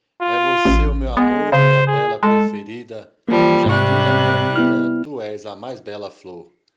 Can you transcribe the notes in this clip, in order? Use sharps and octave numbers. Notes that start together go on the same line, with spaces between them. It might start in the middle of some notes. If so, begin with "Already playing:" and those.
F4
A1
G#3 B3
C#3 C5
G#4
G#3 A4
E3 F3 G3 A#3 A5
G#2 C3 G3 C#6 F#6
B3 E4 F6